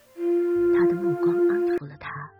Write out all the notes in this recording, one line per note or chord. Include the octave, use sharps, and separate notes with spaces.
F4